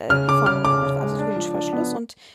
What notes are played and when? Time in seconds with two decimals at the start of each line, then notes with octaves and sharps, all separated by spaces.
0.10 C#3 F6
0.28 C#3 D6
0.46 C#3 F6
0.65 C#3 D6
0.82 C#3
1.00 G#3
1.19 D4
1.36 F3
1.55 D4
1.73 B3